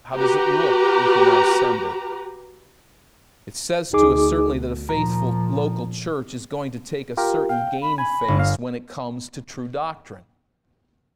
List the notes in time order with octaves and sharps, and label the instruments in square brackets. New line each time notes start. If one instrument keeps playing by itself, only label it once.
[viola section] F#4 G4 B4 A#5
[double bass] D2 [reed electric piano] D#4 G#4 D6
[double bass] A#2 F3 [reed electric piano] A#5
[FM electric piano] F4 G4 A#4
[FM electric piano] F5 [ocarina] G5
[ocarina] B5
[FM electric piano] G#5 [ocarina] B5
[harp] G1 A#6
[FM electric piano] F5